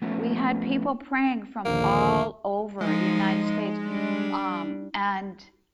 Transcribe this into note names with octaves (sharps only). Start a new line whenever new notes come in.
F3 A3 B3 C#4
A#1 D#2 D3 A#3
F3 G#3 D#4
G3 D4